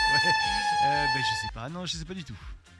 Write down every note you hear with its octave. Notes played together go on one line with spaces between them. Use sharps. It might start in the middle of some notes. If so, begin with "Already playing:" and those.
Already playing: A5
G#5
A5